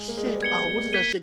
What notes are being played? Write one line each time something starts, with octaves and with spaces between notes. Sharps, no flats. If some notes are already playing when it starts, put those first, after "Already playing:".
Already playing: G#3
A#3
G#3
G3
B3 G#6 C#7 G7
A#3 G#6 B6 D#7 G7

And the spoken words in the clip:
Shit. Uh, what is that shit?